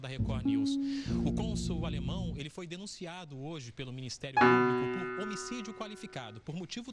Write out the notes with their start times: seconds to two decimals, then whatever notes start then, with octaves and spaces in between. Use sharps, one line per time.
0.18 A#1 F#2 A2
0.45 C#4
1.06 E1 A#1 A#2
4.37 B2 G#5